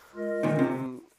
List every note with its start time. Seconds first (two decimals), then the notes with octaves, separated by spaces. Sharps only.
0.15 G#3 F4 A#4 D#5
0.43 A#2 D#3
0.59 C3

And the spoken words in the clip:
嗯，